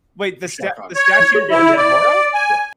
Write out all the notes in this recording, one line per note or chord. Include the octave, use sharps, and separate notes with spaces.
C#5
E4
D5
G#5